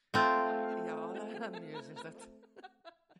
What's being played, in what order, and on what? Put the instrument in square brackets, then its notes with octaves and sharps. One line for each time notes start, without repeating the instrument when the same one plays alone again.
[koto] A3 C4 F4